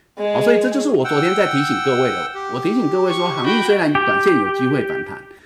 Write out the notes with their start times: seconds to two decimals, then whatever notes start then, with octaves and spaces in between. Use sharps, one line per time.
0.18 G#3 G#4
1.05 F#5 G5 E6
2.35 G4
3.09 C#6
3.45 F#4 G5 B5
3.95 G4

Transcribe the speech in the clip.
好，所以这就是我昨天在提醒各位的。我提醒各位说，航运虽然短线有机会反弹，